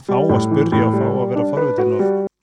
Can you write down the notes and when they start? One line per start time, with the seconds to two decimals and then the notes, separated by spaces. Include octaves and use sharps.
0.09 G3
0.29 A2
0.51 E3
0.72 A2
0.93 G3
1.14 G3
1.36 D4
1.57 B4
1.78 F#4
1.99 G3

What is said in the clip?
fá að spurja og fá að vera forvitin og